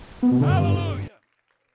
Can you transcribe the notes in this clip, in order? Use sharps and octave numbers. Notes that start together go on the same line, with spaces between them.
B3
B2
D3
G2